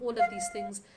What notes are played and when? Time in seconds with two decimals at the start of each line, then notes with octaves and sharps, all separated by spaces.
0.19 F5